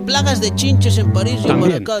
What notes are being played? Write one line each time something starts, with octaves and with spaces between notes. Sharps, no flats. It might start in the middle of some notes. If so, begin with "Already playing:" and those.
Already playing: G3 B3 F#4
F#2
G2
A2
A2 F#3 B3 D4